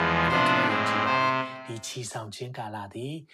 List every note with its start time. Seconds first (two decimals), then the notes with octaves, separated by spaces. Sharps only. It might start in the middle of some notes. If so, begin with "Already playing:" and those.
Already playing: E2 F3 G#3 B3
0.28 C3 F3 B3 D4 C5
0.67 A2 G#3 C4
1.05 C3 C5